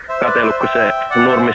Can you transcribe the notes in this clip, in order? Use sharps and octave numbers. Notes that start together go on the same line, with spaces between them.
C5 E5
B4 D5
C5 E5
E5 G5
D5 F#5
C5 E5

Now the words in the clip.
katsellut, kun se nurmi